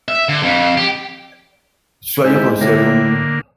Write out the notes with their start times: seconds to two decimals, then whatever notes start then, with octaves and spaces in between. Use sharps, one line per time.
0.08 E5
0.29 D3
0.43 F2
0.77 G4
2.24 G#2 E4 G4
2.61 A2 D3 A#3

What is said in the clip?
sueño con ser un,